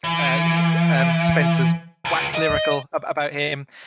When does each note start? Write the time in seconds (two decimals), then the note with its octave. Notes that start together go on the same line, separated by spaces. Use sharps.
0.04 E3
2.05 C#2
2.35 D#5